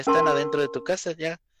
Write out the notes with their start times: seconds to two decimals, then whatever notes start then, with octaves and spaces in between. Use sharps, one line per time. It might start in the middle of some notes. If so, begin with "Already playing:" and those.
0.07 C#4 A#4 A5 C6 C#6